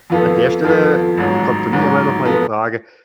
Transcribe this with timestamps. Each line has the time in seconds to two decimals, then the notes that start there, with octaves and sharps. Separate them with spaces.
0.10 F2 F3 B3 F4 A4
0.64 F2 F3 B3 F4 A4
1.17 A1 G#2 F#3
1.72 A1 G#2 F#3
2.25 F3 B3 F4 A4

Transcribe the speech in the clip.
An der Stelle kommt für mich aber nochmal die Frage,